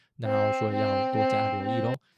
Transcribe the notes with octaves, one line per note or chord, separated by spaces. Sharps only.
C4
C4
C4
C4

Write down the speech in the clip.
然后所以要多加留意喽。